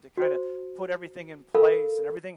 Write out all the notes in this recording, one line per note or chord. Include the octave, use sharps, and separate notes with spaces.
F#4 C5
A4 A#4 F5 B5